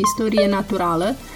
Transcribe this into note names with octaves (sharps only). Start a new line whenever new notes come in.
C6
D5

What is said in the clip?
Istorie Naturală,